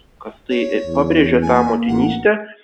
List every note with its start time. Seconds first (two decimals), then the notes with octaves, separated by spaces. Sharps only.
0.50 C#5
0.86 E2
1.41 A#3 G#5
1.88 A1 F#5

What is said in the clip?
kad tai pabrėžia tą motinystę,